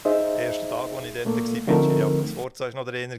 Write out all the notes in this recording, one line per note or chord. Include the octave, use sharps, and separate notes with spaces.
D#4 G#4 C5 D#5 E5
A#2 A3 A#3
D3 F3 A3 C4 D#4 A#4